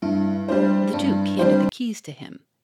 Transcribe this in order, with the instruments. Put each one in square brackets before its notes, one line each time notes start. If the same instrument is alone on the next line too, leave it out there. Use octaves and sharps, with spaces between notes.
[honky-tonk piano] G2 [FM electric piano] E4
[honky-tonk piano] G3 D4 C5
[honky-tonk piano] G2 [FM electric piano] D4
[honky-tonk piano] G3 D4 C5 [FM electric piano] C4